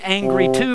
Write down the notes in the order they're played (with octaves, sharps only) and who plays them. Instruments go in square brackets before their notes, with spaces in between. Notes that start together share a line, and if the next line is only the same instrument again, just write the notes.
[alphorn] C3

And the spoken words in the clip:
angry too